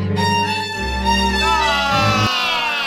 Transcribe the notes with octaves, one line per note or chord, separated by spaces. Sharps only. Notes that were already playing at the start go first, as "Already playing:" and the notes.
Already playing: G2 D3 F3 G#3
A#5
A5
C2 A#2 G3
A#5
A5
E5
A1 G#2 D#3 D5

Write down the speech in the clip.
el que se va y te quedas tú.